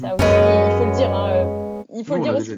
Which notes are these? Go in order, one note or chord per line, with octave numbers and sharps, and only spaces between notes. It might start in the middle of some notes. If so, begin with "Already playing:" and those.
F#2 G#3 B3 C#4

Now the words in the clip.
Ça aussi, il faut le dire. Hein, il faut non, le dire aussi.